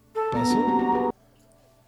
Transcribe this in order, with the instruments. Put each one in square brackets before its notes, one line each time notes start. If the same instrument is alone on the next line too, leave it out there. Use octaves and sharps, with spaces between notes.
[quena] A4
[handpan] B3 [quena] A#5
[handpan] D4 F#4
A#3 C4 G4
F#4
G#4 B4